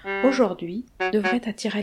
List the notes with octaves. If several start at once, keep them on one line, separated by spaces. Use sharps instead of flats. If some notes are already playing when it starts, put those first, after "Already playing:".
G3
F#3
F#3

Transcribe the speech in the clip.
aujourd'hui, devrait attirer